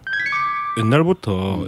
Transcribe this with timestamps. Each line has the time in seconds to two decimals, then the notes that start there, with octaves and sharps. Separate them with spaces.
0.07 G6
0.13 G#6
0.20 B6
0.26 C#7
0.32 D6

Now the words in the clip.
옛날부터 음.